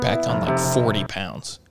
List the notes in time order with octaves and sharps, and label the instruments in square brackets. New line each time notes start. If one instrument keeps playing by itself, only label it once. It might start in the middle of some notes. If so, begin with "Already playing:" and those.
Already playing: [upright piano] B3
E4
F1
C3
C3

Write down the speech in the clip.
packed on like forty pounds?